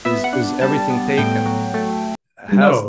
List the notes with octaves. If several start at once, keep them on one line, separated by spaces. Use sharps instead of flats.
B3 E5
F#5
D4
G3 A5
B3
A2 G5
F#3
A3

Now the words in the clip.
Is is everything taken? Has no.